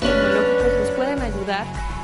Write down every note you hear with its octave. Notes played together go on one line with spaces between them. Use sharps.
C#4 D4 B4